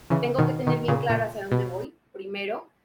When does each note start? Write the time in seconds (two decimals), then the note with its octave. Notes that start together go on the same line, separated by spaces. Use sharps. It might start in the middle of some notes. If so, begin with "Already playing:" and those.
0.10 C#3 E3
0.39 B2 D#3
0.67 B2 D#3
0.88 A#2 C#3
1.10 A#2
1.52 B2